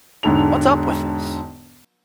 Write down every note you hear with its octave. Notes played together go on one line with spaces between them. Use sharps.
E1 G#2 D3 A4 F7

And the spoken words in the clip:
What's up with this?